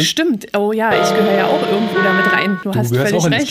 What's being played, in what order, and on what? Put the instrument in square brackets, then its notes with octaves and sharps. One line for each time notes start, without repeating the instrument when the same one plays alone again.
[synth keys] E3 G3 A4 [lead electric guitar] F#3 F4 [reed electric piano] D#5 F5
[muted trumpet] F#4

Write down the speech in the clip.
stimmt. Oh ja, ich gehöre ja auch irgendwo damit rein. Du, Du hast gehörst völlig auch in das recht.